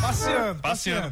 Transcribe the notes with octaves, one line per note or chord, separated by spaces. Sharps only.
C4 D4 D#4 A4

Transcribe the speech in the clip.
Passeando, Passeando